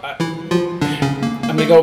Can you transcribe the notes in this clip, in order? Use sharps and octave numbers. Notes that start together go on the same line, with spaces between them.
E3 E4
F3 F4
D3 D4
C#3 C#4
A#3
A#3
A3 A4